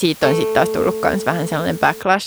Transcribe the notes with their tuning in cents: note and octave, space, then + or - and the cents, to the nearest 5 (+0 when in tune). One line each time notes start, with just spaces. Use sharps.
A3 +0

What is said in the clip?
siitä on sitten taas tullut myös vähän sellainen backlash